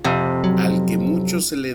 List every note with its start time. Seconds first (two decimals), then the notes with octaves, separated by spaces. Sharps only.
0.04 F2 C3
0.44 F#3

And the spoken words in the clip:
Al que mucho se le